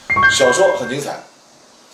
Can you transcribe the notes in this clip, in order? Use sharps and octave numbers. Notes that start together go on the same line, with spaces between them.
C7
C#6
G6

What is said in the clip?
小说很精彩。